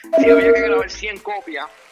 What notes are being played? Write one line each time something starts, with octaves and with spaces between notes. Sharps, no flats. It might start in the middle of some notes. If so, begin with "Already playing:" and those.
E5
C#4
A#4